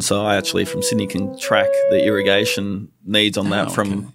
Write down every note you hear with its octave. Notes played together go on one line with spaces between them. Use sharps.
E3
B4
C4
C#5
B4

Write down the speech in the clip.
So I actually from Sydney can track the irrigation needs on that Oh, from okay.